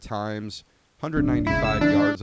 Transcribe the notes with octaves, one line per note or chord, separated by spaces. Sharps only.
D1 B1 D4
F#1 C#2 C#3 E4
E6
E3 D4